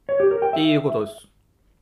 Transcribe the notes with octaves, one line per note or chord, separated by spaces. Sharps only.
C#5
G4
A#4
G5
E5